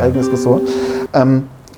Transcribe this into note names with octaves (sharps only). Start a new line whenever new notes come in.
C4
G4
B3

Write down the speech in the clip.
Eigenes Ressort. Ähm,